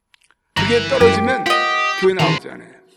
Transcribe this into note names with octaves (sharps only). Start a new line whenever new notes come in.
G1 E3 A#5
F#2 G4
F4 G4 D#5 F#5
D#3 E3 C5 A5 A#5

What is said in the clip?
그게 떨어지면 교회 나오지 않아요.